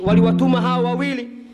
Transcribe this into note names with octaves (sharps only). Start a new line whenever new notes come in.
F3 C4